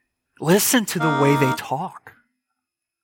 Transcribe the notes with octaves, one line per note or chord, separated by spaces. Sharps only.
A#3 D#4 A#4 F5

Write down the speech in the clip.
Listen to the way they talk.